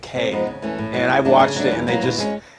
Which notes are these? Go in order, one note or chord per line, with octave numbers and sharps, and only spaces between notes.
C3
F3 G#3 B3 D#4
C#3
E3 A3 C#4
A2
F#3 B3
C#3
F#3 A3 D4
C#3
F#3 A3 D4
E2
B2 F#3 A#3
B2
G#3 C#4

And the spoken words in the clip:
K. And I've watched it and they just